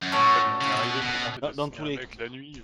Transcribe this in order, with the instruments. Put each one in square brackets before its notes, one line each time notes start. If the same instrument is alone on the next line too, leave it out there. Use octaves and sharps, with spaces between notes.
[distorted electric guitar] F#2
[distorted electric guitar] A2 [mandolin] C#4 F#4 A4 C#5
[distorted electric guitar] C#3
B2
B2